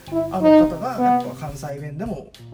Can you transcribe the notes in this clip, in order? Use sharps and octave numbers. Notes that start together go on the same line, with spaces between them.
E4
D#4
B3